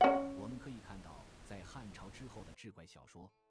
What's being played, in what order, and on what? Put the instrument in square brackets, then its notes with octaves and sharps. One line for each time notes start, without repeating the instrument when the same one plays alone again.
[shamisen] C#4 F#5